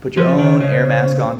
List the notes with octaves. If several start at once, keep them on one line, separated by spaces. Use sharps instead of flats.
F3 C5
D#5
D#3 C#5
D#5
C#3 C#5
C5
C5
C5
C5